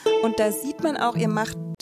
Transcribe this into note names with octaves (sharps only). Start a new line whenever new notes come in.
E4 A4
E4
A3
E3